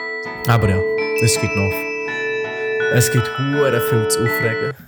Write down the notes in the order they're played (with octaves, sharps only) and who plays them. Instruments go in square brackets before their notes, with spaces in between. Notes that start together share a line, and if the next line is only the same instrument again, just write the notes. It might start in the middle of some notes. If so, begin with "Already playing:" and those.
Already playing: [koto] B3 E4 A4 [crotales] B6
[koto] F#3 B3 E4 A4
D3 A3 E4 A4
[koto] D3 A3 E4 A4 [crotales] D7
[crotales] E7
[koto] D3 A3 E4 A4 [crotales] D7
[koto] D3 A3 E4 A4
[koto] B2 A3 F#4 [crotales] A6
[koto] B2 A3 F#4
[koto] B2 A3 F#4 [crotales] F#6
[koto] B2 A3 F#4 [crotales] E6
[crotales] E6
[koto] D3 F#3 A3 [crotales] F#6
[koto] D3 F#3 A3
[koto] D3 F#3 A3 [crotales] B6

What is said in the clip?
Aber ja, es gibt noch, es gibt hure viel zu aufregen.